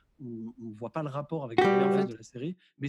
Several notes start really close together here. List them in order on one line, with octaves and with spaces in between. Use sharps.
F#4 G4 G3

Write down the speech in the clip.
On ne voit pas le rapport avec de la, en fait- de la série, mais